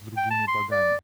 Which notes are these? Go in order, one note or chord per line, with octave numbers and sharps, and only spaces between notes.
G5
A5
C6
D5